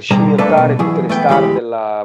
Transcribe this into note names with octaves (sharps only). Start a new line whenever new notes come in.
B2 D3 G3 A#5
C#3 A3 A#3 D4 A4 B4
B2
E3 F#3 E4 G#4
A3 B3 G5
D2 E3 G#3 G4 B5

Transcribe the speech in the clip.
scimmiottare tutte le star della